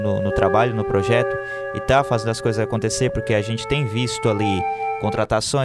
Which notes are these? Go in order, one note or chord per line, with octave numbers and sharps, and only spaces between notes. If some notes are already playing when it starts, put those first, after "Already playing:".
Already playing: C#5
G4
G4
C#5
G4
C#5
G4
C#5
A4
A4
A4
G5
A4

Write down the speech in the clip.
no, no trabalho, no projeto, e tá fazendo as coisas acontecer, porque a gente tem visto ali contratações,